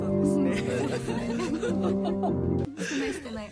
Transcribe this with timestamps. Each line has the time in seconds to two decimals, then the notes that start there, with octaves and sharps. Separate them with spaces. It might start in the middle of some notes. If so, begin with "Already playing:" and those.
Already playing: G2 D3 G3 D4 F4
0.47 C3 A#3 G4
1.08 A#1 A#2 A#3
1.68 G2 G3 C4
2.28 F2 C3 F3 A#3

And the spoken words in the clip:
そうですねしてないしてない。